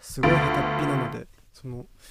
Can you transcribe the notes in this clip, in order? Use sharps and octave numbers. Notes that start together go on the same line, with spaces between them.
D2 B3 F4 A6 D7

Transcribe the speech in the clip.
すごい下手っぴなので、その